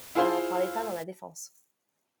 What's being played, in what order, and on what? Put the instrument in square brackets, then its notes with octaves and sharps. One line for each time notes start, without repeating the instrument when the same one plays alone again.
[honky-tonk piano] E4 F4 G#4 C5 F5 C6